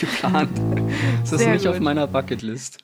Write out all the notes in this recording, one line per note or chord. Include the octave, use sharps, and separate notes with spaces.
F#3
A1
A#2
C3
F#2
F#2